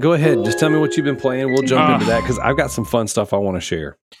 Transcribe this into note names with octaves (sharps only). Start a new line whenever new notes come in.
F4 B4 C5 D5
F4 G#4 G#6
B6
F3 C4
C2 C6